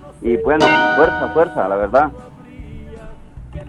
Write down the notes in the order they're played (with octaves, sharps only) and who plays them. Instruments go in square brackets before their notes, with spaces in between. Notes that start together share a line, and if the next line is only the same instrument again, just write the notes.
[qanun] D#4 F#5 G5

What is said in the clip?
y, y bueno, fuerza, fuerza, la verdad.